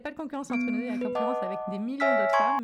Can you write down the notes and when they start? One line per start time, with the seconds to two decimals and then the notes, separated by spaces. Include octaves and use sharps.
0.50 B3 D7
1.01 B4
1.15 D#5 F#5 A5 D6
2.00 C#5 E5 G#5 E6 F6 B6
2.33 G#5 A#5 C6 C#6 G#6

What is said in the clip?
pas de concurrence entre nous deux, il y a concurrence avec des millions d'autres femmes,